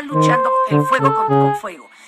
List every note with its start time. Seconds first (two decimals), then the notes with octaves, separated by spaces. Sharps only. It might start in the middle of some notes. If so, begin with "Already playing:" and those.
0.13 D#3 C5
0.71 D3 C5
0.99 C#3 A4
1.29 C#3 G#4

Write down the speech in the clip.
luchando el fuego con, con fuego.